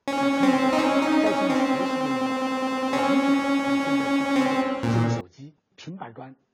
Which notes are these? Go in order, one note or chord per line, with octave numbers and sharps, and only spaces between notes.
C#4
C4
D#4
C#4
D#4
C#4
C4
C#4
C4
A#2